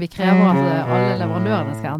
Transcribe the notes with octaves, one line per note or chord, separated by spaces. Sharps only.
F#3
C#3
B2
A2